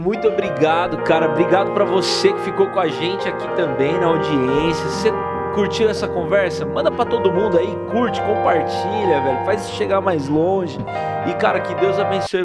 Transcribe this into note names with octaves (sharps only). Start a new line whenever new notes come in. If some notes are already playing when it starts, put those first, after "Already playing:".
F3 D5 F5
A#2
C5 D#5
A#2
G#4 C5
F3
F3 A#4 D5
A#2 C5 D#5
A#2 G#4 C5
F3 G#4
F3 G4 A#4
A#2
G#4
A#2 G#4
G4
F3
F3
A#2
G4 A#4
A#2
G#4 C5
F3
D#5
C3 A#4 D5
F2 G#4 C5
D#3 G4 A#4
G3 G4
C3
F2 A#4
G#4
D#3
G4
G3
G4
C3 G#4
F2
D#3
G3
C3
F2
D#3
G3
F3 G#4
G2
A#4 D5
G2
C5 D#5
F3
F3
G2
C5 D#5
G2 G5
D5 F5
F3
G5
F3 F5 G#5
G2
G5 A#5
G2
G#5
G5 A#5
F3
F3 F5 G#5
G2
G2
F3
D#3
G#2
G3
G#2
F5
D#3 D#5 G5
G#2
D5 F5
G3
C5 D#5
G#2
D#3 D5 F5
G#2 D#5 G5